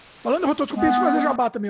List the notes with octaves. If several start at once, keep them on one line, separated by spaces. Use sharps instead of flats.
G#3 B3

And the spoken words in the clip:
Falando em rotoscopia, deixa eu fazer jabá também.